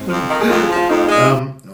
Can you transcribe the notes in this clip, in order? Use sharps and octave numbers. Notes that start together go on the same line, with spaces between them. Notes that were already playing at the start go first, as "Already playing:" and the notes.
Already playing: C4
F2
D#3
G#4
F2 F4
G#4
F3
F4
F2 D#4
G#3